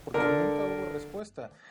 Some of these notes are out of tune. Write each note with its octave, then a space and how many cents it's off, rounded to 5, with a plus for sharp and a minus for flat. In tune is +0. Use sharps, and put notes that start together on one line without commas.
D3 +0 D4 +0 A#4 +0